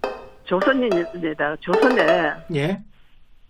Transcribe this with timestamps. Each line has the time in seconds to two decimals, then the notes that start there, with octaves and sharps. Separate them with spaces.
0.04 C5
0.62 D5
0.91 E5
1.73 A4
1.82 B4
1.90 C5
1.99 D5
2.08 E5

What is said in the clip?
조선인입니다. 조선에. 예.